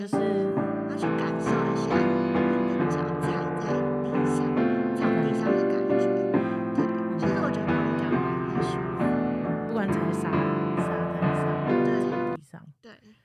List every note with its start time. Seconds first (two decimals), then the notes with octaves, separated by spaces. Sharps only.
0.13 A1 A2 G3 D4 G4
0.57 A1 A2 G3 D4 G4
1.01 C2 C3 E3 A3
1.46 C2 C3 E3 A3
1.90 G2 E3 B3 F4
2.35 G2 E3 B3 F4
2.79 E1 E2 D3 F3
3.23 E1 E2 D3 F3
3.68 E2 D3 G3 B3 D4
4.12 E2 D3 G3 B3 D4
4.56 B2 A3 C4 F4
5.01 B2 A3 C4 F4
5.45 B2 G3 D4 F4
5.89 B2 G3 D4 F4
6.34 A2 F3 C4
6.78 A2 F3 C4
7.22 G1 G2 E3 B3
7.67 G1 G2 E3 B3
8.11 D2 C3 F3
8.56 D2 C3 F3
9.00 E2 B2 A3 D4
9.44 E2 B2 A3 D4
9.88 G2 D3 F3 A3 E4
10.33 G2 D3 F3 A3 E4
10.77 G1 F2 D3
11.22 G1 F2 D3
11.66 B2 G3 B3 F4
12.10 B2 G3 B3 F4